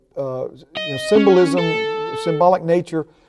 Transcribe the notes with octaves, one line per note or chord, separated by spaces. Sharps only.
D#5
C#4
A4